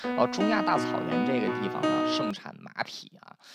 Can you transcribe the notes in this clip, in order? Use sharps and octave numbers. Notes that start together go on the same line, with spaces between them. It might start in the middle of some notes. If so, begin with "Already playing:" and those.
B3
D#4
B2
B3
B2
D#4